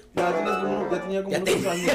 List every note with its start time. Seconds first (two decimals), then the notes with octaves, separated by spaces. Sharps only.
0.18 A#3 C4 F#4 C#5 D5
0.32 E3 D4
0.46 F#2 C#4 F#4 F#5 D#6 E6
0.64 D2
0.79 G#2 D3 G3 A#3
0.92 D#2 D5